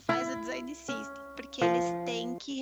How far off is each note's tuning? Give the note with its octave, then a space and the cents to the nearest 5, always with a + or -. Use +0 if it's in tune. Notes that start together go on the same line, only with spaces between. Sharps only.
E4 +20
C#4 +5
F3 -15